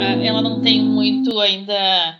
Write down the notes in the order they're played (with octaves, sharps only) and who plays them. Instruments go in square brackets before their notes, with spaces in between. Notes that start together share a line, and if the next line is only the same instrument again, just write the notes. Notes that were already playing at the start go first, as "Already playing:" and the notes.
Already playing: [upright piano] A#2 G3 B3 E4
[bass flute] D4
C#4
C4